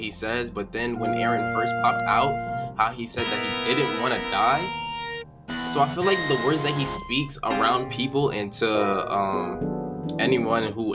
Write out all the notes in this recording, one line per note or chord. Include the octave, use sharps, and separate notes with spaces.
A#2 F5
B3 E4 A#4
E2 F#6
F3 G#3 C6 A#6
C6
C4 G4 G#4 D5 F5
F4 F#4 A#4 B4 D#5 E5
B3 D#4 F4 G#4 B4
D#3 F#3 B3 D4 A4
E3 D4
D#3 G3 C#4